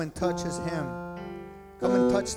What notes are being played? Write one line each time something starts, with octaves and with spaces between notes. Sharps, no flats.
F3
B2